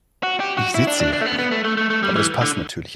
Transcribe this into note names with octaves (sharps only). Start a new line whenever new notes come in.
F#4
G4
F#4
E4
D4
D4
D4
A3
B3
B3
A3
A3
A3
A3
G3
E3
D3